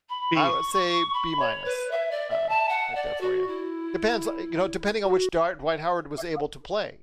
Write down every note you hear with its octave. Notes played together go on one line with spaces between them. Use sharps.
B5
C#6
C#6
B5
C#5
B4
E5
D5
E5
A5
F#5
D5
F#4
E4
F#4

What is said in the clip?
B. I would say B minus. Uh, right there for you. Depends, you know, depending on which Dwight Dwight Howard was able to play.